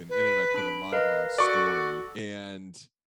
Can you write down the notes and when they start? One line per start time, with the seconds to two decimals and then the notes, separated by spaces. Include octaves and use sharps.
0.10 B4
0.54 D4 B5 D7
0.92 A#4 B4 D#5 F5
1.38 F#4 A4 D5 C#6